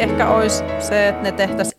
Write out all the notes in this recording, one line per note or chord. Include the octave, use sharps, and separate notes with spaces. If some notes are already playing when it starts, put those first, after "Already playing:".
Already playing: E2 D#3 G#3 G#4 B4
A4 C#5
B4 D#5
D#5
C#5 E5
C#5 E5
D#5 F#5
A2 E3 A3 C#5 E5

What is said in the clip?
ehkä olisi se, että ne tehtäisiin